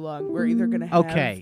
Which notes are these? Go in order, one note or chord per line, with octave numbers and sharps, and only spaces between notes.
G4
E4
A#3